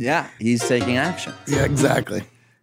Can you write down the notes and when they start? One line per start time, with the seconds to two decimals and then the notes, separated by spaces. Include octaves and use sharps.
0.60 F4 G4 A#4 C5 F5
0.80 G2 C#4 C#5 F5 E6 C#7
1.04 E5 F#5 A#5 F6 A6 B6
1.26 D#6 G6
1.52 D#2 A2 D3 G4 A4 A#4
1.77 C3 D#3 D4 D#4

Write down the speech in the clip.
Yeah, he's taking action. Yeah, exactly.